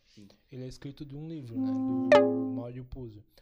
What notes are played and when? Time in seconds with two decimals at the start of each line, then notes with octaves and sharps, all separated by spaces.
1.54 C4
2.12 G#4 D5